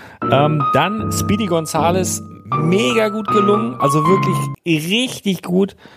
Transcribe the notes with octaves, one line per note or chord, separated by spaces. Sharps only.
A#2 F#3 A#3 D4 E6
D#6
G2 E3 A3 D4
G2 E3 A3 D4
B2 G3 A#3 D6
E6
B2 G3 A#3 D#6
D6
C#6
C#3 E3 G#3 C6